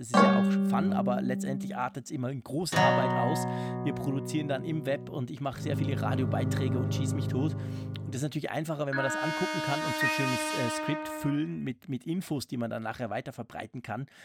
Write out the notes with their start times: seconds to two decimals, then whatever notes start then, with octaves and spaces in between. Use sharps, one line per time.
0.14 G3 G4 C#5 F6
2.72 B2 F#3
5.52 G#1 C3
8.93 D#4 F#6 G#6
10.01 A#6 D#7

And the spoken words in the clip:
Es ist ja auch Fun, ja. aber letztendlich artet es immer in große Arbeit aus. Wir produzieren dann im Web und ich mache sehr viele Radiobeiträge und schieße mich tot. Und das ist natürlich einfacher, wenn man das angucken kann und so ein schönes äh, Skript füllen mit, mit Infos, die man dann nachher weiter verbreiten kann.